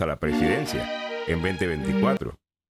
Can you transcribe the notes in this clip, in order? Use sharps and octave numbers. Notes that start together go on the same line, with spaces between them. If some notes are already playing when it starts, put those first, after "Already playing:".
A#3 D4 F#4 F5 A5
D#5 G5 B5
A#4
G#5
G3 A#4